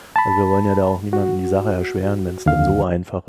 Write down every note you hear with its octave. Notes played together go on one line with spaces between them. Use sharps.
A5 B5
F#4
D#2 D3 F5